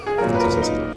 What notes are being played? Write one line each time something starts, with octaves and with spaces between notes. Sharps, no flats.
G#4
A#2 F#3 A#3 A#4
B4
A#4
D#4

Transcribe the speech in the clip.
C'est ça, c'est ça.